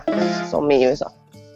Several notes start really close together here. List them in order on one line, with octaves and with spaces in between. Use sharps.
E4 G#3 F3 F4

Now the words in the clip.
som i USA.